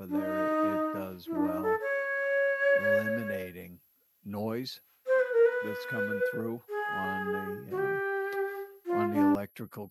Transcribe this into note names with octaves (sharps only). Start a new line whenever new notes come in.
D4
D#4
E4
D4
D#4
A4
C#5
C5
B4
A#4
B4
G#4
F#4
G4
F4
D4